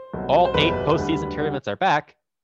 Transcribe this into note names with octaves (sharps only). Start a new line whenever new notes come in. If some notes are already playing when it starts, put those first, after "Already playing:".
Already playing: C5
C2 B2 F#3
C5
F#1 E2 B2 G3 B4
D2 D3 G3
D3 G3